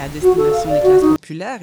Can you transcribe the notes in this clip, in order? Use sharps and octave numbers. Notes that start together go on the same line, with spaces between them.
F#4
A4
F5
D5
F#4
D#4